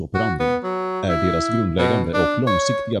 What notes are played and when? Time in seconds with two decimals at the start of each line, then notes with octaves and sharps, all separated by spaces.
0.15 F#4
0.40 B3
0.63 F#3
1.09 E4
1.78 B2
2.14 D4
2.47 C#5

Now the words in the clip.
operandi, är deras grundläggande och långsiktiga